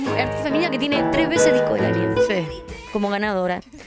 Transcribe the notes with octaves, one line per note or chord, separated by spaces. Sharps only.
G#2 D#3 G#3 C#5
D#2 D#3 G#3
D#2 C#3 E3 C#5
C#5
D#2 D#3 G#3 B4
A2 F#3
B4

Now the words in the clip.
artista femenina que tiene tres veces disco del año Sí. como ganadora.